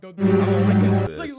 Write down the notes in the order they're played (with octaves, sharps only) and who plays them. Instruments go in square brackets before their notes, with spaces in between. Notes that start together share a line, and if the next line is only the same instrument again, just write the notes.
[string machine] G#2 F#3 G3